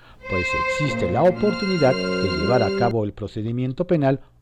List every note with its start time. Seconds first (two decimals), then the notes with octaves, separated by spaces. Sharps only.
0.25 C5
0.88 A#2
1.40 C5 F6
1.83 F#2
2.41 G3